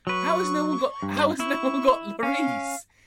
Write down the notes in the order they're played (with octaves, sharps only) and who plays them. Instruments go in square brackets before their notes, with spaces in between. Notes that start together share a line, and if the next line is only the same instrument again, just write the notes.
[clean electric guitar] F#3 B4 [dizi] C#6
[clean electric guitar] G2
[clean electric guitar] E4 [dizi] C#6
[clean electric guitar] C#4 [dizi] F5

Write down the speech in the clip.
How has no one got? How has no one got Lloris?